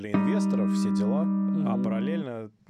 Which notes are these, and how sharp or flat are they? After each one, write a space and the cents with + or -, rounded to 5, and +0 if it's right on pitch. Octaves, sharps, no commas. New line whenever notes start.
G3 +0 D#4 +0